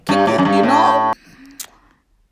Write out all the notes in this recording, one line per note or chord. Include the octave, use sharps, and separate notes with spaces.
G2
A2
F#2
G2
A2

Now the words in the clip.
kick it, you know?